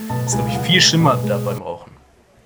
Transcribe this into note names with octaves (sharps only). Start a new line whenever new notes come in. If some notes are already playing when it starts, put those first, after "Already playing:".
Already playing: A3
B2 A5
A5
C#2 G#5
F5
C#2 F#5
A3
B2
G#3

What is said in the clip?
ist, glaube ich, viel schlimmer da beim Rauchen.